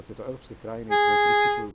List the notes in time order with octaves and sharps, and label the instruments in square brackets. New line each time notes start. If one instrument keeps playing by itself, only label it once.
[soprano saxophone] G#4